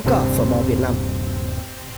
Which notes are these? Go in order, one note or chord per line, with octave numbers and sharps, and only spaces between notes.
D#1 G2 C3 C4